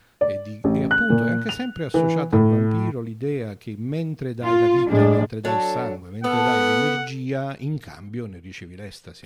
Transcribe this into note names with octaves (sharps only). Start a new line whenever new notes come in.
D5
A1
F#6
A#2
F7
E3
A2
F4
A2 G#3 D4
F#3 D4 A4 C#5
B3 A4 F#5